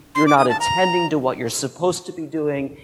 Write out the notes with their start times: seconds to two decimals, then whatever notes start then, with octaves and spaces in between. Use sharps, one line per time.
0.15 C6
0.26 D6
0.38 D#6
0.49 A5
0.60 A#5